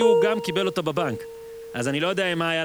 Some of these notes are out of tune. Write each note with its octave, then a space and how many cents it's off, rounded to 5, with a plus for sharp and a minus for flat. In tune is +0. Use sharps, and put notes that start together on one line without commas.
A#4 +5
A#4 -30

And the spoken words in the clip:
הוא גם קיבל אותו בבנק. אז אני לא יודע מה היה